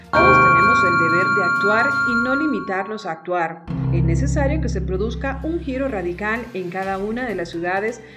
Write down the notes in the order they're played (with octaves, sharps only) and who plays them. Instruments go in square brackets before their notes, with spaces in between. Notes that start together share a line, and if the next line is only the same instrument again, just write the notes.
[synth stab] D#2 G#2 C3 [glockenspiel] C#6 G6 D7 [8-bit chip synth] F6
[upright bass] C2 E3